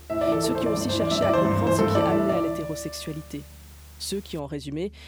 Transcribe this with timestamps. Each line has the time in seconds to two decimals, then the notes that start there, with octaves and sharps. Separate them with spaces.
0.10 A2 E5
0.21 D5
0.26 E3
0.32 A4
0.44 A2 A4
0.55 C5
0.61 E3
0.66 D5
0.77 G2
0.89 E3 C5
1.00 D5
1.11 G2 E5
1.22 D5
1.28 E3
1.33 C5
1.45 G2
1.62 E3 C5
1.78 G2 A4
1.95 E3 D5
2.12 A2 E5
2.29 E3 D5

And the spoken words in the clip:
Ceux qui ont aussi cherché à comprendre ce qui amenait à l'hétérosexualité. Ceux qui, en résumé,